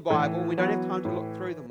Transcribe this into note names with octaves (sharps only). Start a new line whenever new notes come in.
A2 E3
F#3 B3 F#4
A2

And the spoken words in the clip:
Bible, and we don't have time to look through them